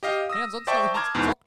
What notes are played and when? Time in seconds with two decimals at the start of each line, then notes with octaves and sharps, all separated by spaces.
0.03 G4 D#5 F5
0.30 D#6 E6 A#6
0.67 C5 D5 E5 G5 A5 C#6
0.94 A5 A#5 C6 D6 F6 G#6
1.14 E2 G#2 B2